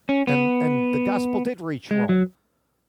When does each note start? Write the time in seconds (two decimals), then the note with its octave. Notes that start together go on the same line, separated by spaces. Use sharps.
0.09 C#4
0.27 B3
1.91 G#3
2.09 F#3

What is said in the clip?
And, and the gospel did reach Rome.